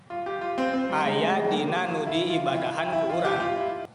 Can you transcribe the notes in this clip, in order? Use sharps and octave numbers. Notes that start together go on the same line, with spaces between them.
F4
G4
F4
C4
C4
G3
G#3
G#3
G#3
A#3
G4
F4
E4
F4
F4
E4
E4
E4
F4
G4
G4
F4
E4